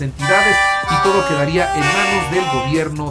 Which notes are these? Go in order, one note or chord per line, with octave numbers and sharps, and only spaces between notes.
D5 G5 B5
G3 F#5 D6
C#4
G4
A#3 D4 F#4
C4